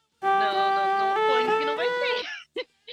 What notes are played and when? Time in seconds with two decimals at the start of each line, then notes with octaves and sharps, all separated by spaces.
0.23 G4
0.54 G4
1.16 A4
1.48 A4
1.79 B4